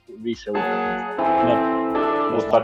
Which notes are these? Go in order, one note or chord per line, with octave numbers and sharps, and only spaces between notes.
F#3 A#3 G#4 F#5 A5
E3 C4 A4
D4 A4 D5 E5